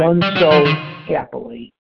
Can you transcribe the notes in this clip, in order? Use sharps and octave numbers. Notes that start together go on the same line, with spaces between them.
G3
F#3
F3
D#3